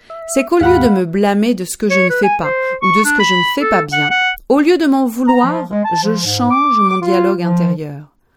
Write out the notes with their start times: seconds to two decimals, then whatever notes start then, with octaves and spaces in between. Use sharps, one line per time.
0.10 E5
0.61 D#2 G#2 G4 F5 F#5 B5
1.90 C#5
2.10 B4
2.23 G#5
2.41 C5
2.82 C#6
3.05 D4
3.19 B5
3.59 A4
3.92 F#5
4.10 F#5
5.27 A#5
5.44 F3
5.71 G#3
5.85 A5
6.02 F3
6.25 G#2
6.51 D6
6.89 D6
7.02 F4
7.42 F3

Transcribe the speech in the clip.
c'est qu'au lieu de me blâmer de ce que je ne fais pas ou de ce que je ne fais pas bien, Au lieu de m'en vouloir, je change mon dialogue intérieur